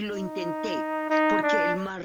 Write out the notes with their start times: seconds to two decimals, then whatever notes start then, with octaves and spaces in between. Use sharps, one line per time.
0.10 D#4
1.10 D#4
1.43 D4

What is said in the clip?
lo intenté porque el mar